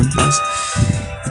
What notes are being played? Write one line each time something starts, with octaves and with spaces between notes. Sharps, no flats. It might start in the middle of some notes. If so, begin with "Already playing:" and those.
D#6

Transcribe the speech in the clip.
en paz y